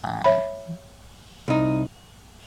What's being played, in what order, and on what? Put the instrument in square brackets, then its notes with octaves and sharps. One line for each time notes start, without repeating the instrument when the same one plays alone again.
[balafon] C#5 E5 B5
[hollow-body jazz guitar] C2 D#4